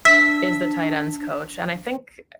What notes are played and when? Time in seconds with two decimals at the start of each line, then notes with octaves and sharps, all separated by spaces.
0.05 D4 E5 B6